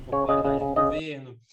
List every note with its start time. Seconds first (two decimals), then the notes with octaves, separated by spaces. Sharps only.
0.12 C#3 C#5
0.29 C#3 D#5
0.45 C#3
0.61 C#3
0.76 C#3 D#5